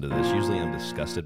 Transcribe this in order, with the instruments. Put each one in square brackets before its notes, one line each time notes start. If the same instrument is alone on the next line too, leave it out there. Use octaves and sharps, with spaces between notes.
[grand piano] A#2 F3 A#3